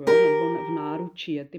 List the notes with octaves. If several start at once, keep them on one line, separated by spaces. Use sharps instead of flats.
G4 A#4